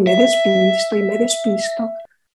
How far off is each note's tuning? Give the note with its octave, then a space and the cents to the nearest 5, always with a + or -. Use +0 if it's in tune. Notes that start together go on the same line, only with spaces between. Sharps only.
E5 +10